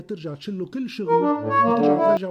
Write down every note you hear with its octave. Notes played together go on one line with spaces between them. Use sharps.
A#4
D4
A2
C#5
A#3
D3
E4